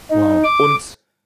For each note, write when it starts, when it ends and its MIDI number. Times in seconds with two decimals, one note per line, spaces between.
0.11 0.44 63
0.44 0.76 86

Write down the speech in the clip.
Wow. Und